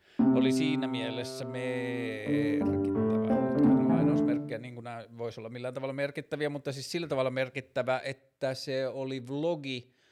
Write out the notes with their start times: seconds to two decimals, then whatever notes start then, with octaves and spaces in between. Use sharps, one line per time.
0.19 C3
2.26 D3
2.61 G2 G3
2.95 A2 A3
3.30 C3 C4
3.55 D3
3.64 C3
3.89 E3
3.99 D3
4.11 A3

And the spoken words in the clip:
oli siinä mielessä merkittävä. Nyt käytän lainausmerkkejä, niin kuin nämä voisi olla millään tavalla merkittäviä, mutta siis sillä tavalla merkittävä, että se oli vlogi,